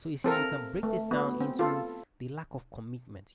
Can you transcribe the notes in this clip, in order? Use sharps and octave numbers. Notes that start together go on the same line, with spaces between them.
C4 A4 A#4
A3
B3
C4
F4 A4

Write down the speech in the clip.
So you see, you can break this down into the lack of commitment.